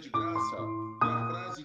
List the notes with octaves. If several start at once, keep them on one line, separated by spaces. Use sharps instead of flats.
A2 D6
C6
A2
A#2 D#6